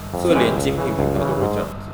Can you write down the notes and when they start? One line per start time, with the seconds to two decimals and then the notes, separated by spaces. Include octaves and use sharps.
0.14 F2
0.35 E3 G#3 C#4 G4
0.57 C#2
0.78 C#3 E3
0.99 C#2
1.21 C#3 E3
1.42 G#2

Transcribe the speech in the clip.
这个连精品品牌都会这样子。